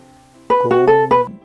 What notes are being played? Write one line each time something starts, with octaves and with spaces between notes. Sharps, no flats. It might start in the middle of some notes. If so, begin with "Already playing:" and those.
B4
F#4
A4
B4